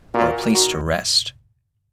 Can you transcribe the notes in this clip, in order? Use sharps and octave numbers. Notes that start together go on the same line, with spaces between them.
A#2 F#4 A#4
D#4 F#4